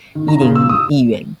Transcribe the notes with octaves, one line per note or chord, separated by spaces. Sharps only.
D#3
A#5
C#3
E6
D#6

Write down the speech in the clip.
一零议员